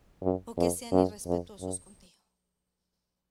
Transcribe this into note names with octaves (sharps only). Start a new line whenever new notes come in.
F#2
F2
F#2
F2
F#2